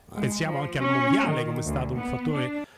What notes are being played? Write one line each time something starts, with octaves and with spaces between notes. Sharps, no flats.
G#3
F3
C#4
D#3
D2
B3
D4